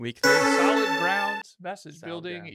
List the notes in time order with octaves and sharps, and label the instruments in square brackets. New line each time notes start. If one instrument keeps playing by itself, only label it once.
[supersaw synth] C#4 A4 [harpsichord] B4
[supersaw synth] A5